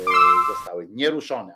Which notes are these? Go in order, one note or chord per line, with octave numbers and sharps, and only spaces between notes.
C6 D6 E6